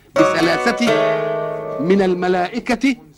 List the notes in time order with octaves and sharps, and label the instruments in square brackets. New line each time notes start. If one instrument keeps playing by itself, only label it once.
[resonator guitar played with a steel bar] G#2 F#3 [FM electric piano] C#5 D#5 D6
[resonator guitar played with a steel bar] B3 F#4
D#3 G#3 A3